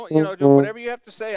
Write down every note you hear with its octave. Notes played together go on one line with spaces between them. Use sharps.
D#3
C#3